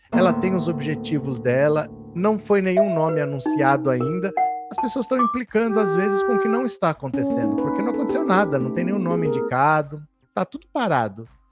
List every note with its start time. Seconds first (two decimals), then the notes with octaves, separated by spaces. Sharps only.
0.12 D2 A2 A#3 B3 E5 C6
2.77 E5
3.09 B4
3.46 D#4
4.01 A#4
4.37 F#5
4.78 A5
5.19 D6
5.64 G4
7.14 C#4
7.30 A#3
7.43 D#4
7.58 B4
7.94 A4
8.09 G4
8.60 A3
8.78 B3
9.11 G#4
9.25 A#4